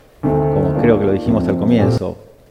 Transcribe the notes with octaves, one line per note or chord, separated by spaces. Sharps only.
D2 C3 D#3 A3 C4
D#3 A#3 D4 F4
F2 C3 F3 C4
A#2 A3 C4 G4